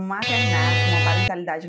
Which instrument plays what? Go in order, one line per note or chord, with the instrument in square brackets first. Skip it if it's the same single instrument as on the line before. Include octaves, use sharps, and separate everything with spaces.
[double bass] G#2 [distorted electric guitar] B3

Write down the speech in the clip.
maternar, uma parentalidade